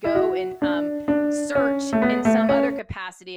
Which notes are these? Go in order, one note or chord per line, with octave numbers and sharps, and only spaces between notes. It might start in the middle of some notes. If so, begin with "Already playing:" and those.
E4
F#4
D4
D4
C#4
A3
B3
A3
C#4